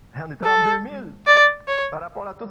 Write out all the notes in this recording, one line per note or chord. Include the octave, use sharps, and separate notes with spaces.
A4
D5
C#5